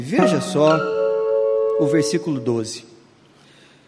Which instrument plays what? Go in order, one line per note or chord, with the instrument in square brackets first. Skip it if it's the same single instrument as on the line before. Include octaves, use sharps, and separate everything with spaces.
[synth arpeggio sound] F#3 D#5
[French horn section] A4 C#5 [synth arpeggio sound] E6 F6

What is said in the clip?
Veja só o versículo 12.